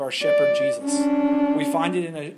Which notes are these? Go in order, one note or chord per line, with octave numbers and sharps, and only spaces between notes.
D5
C#4 D4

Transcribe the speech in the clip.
our shepherd Jesus. We find it in a,